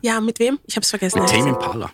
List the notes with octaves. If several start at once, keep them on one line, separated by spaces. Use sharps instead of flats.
F3 A3 B3